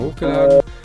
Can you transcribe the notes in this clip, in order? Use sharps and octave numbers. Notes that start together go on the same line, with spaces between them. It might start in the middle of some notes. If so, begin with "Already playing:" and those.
C#3